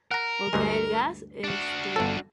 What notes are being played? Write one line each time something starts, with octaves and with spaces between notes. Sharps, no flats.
A#4 F#5 A#5
D2 G2 G#3
D4 F#4
G1 A4